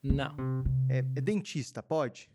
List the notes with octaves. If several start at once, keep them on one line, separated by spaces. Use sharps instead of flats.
D3
C3
C3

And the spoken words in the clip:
Não. É, é, dentista, pode?